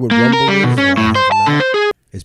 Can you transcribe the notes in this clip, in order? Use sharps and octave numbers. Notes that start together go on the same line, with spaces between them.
A#3
A#4
G3
B2
C#4
A2
C5
A5
D3
C5
G#4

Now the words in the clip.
with Rumble is Yeah. why I have not is